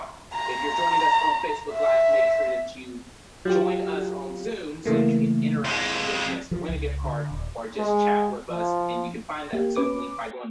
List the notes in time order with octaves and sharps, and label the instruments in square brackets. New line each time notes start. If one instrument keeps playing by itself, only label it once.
[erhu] A#5
E5
[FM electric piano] F#3 F4 G4
C#3 E3 A3 A#3
[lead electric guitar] F2 G#3
[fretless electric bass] F3
C#2
D3
D#1
[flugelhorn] G#3
F3
[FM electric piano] A#3 G4
C#4 B4 D6